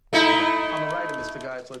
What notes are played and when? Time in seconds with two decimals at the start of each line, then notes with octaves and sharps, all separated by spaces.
0.13 A3 D#4 E4